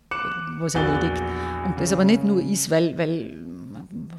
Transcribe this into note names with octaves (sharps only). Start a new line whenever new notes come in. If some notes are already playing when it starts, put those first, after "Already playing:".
D6 F#6 C#7 E7
A#1 E2 F#4 F#6 A6 G7
C#3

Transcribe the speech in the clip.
was erledigt. Und das aber nicht nur ist, weil, weil,